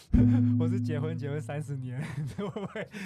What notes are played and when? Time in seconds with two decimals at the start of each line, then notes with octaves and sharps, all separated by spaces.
0.14 A2 B3